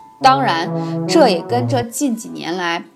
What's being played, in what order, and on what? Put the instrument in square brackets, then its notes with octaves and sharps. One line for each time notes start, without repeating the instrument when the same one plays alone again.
[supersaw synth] C#3
E3
F#3
A#2